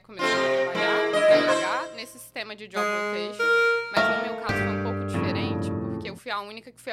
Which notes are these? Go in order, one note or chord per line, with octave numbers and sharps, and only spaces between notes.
A3 C4 F4
C3
G#3 A#3 E4
E4 D#5
B2 D3 E4
E4 C5
G#3
A#4
A3 A#3 A#4
G2 G4
F2 A2 C#3